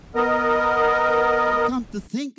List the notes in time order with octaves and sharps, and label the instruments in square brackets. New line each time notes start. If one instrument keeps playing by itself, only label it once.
[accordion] B3 A#4 D#5